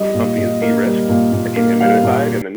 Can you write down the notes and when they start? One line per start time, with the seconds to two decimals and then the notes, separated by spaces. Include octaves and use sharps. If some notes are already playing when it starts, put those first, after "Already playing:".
Already playing: G3 D#5
0.15 A#2
0.38 A#2
0.62 A#3
0.85 G3
1.09 A#2
1.32 A#2
1.56 A#3
1.80 G3 F5
2.04 A#2